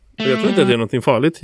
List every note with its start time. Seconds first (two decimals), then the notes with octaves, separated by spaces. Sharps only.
0.20 A3
0.45 G3